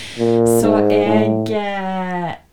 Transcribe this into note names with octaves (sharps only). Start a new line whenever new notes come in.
A#2
G#2
A2